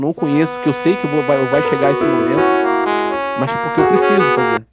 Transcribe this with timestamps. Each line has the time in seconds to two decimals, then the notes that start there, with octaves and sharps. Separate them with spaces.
0.18 B3
1.53 B4
1.65 A#4
1.83 F#4
2.01 E4
2.19 E4
2.37 C#4 F#4
2.61 A#3
2.85 G#3
3.09 C#4
3.47 A#3
3.78 F#4
3.83 G#4
3.95 B3
4.00 C#4
4.19 B3
4.37 A#3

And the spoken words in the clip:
não conheço, que eu sei que eu vou, vai, vai chegar esse momento, mas porque eu preciso fazer.